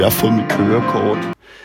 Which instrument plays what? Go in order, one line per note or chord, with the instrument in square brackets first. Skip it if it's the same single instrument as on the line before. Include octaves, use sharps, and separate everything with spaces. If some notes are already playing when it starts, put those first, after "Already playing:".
Already playing: [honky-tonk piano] G2 F3 C4 [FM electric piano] C3 D#3
[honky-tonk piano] F4
[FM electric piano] D#3
D3
[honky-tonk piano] G2 [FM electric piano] C3
[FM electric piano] A#2
[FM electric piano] A2 [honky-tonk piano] C4
[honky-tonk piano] F3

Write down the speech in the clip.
Jeg har fået mit kørekort.